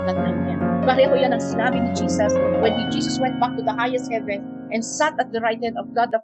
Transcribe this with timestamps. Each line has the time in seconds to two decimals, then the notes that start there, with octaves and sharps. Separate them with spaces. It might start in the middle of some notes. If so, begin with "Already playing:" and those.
Already playing: F#2 C#5
0.15 C#3 F3 A#3 F4
0.38 F#2
0.61 C#3 F3 A#3 F4
0.83 C#3 D#5
1.05 F#3 C#4 F4
1.27 C#3
1.51 F#3 C#4 F4
1.72 F#2 F5
1.95 F3 G#3 C4 D#4
2.18 F#2
2.26 C5
2.36 C#5
2.41 F3 G#3 C4 D#4 D#5
2.54 F5
2.63 C3 F#5
2.86 D#3 A#3 F4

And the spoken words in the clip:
that I am. Pareho yan ang sinabi ni Jesus when he, Jesus went back to the highest heaven and sat at the right hand of God the